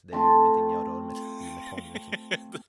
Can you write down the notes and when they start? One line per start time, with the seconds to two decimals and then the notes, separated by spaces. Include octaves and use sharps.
0.12 A3 C4 F4 A5